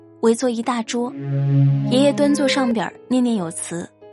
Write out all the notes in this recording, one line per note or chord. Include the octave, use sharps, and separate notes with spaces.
C#3
G#3
C5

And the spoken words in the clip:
围坐一大桌，爷爷端坐上边念念有词，